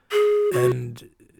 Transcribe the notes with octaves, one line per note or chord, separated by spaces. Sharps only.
G#4
F#4